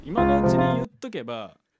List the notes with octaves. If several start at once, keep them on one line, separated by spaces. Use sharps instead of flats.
C#2 F4
C3 F3
F4